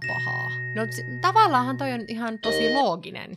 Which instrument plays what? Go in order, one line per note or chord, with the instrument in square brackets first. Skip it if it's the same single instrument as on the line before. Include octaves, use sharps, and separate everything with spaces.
[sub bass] B2 [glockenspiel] A#6 E7
[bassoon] D#2 [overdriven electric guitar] D#5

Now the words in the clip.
pahaa. No tavallaanhan toi on ihan tosi looginen